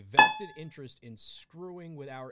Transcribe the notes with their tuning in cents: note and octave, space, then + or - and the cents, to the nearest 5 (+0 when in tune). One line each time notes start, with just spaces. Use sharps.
A5 -40